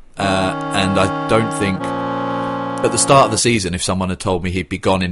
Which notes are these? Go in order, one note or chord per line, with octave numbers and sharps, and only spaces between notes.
D#3 C#4
A#2 F3 C#4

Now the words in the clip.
uh, and I don't think at the start of the season, if someone had told me he'd be gone in